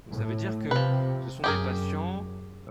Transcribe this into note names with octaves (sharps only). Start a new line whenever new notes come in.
A2
C3 F3 B4
F#2 G4 G#4 A#4